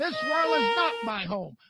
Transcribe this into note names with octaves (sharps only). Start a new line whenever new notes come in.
D#5
A#4